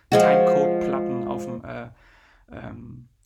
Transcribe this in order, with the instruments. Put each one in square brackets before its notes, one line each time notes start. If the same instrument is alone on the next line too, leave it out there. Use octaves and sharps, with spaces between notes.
[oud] F3 G#3 F#4